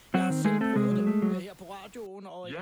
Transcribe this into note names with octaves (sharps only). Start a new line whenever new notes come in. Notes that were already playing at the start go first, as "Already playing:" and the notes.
F#3 C4 F#4
D#3
G#3 A3 G#4
A3 C4 A4
C3 G#3 G#4
F#3
A3
F#3